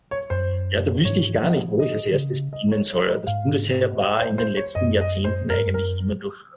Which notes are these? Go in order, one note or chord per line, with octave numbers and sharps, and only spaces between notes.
C#5
F#2 C5
G#2 C#5
F3 D#5
D#5
D#3
C#3
D#5
C#5
C#5
D#5
G#2 F5
D#5
C5
C5
C#5
F#2 D#5
D#5
C5
F#2 A#4
G#2
F#2
A#4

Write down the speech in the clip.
Ja, da wüsste ich gar nicht, wo ich als erstes beginnen soll. Das Bundesheer war in den letzten Jahrzehnten eigentlich immer durch